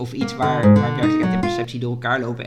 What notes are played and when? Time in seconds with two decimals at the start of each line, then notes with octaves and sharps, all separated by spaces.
0.21 A#3
0.42 D3
0.63 G#2
0.76 D3
1.03 D#4
1.23 F#3
1.43 F4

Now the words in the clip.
Of iets waar, waar werkelijkheid en perceptie door elkaar lopen.